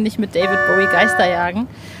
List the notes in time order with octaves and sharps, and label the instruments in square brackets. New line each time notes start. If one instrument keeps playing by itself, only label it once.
[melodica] F#4 D5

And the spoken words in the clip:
nicht mit David Bowie Geister jagen?